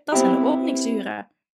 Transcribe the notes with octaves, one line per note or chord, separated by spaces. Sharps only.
B3 C4 E4 G4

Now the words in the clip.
Dat zijn de openingsuren.